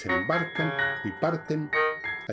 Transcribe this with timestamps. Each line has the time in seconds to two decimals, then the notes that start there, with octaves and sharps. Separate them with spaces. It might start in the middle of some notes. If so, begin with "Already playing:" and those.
Already playing: C7
0.08 F#3 A#6 C#7
0.32 F3 G#6 C7
0.55 C#3 G#6 C7
0.79 F#6 A#6
1.73 D#3 A#6 C#7
2.04 G#6 C7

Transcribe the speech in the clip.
se embarcan y parten a